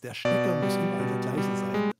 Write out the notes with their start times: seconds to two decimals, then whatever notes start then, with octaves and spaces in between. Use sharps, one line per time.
0.25 B2 D5
0.62 G3
1.00 B2
1.38 G3
1.74 G#3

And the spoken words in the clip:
Der Stecker muss überall der gleiche sein.